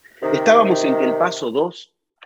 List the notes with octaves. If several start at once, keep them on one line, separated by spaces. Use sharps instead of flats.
C3 D#3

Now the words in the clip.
Estábamos en que el paso 2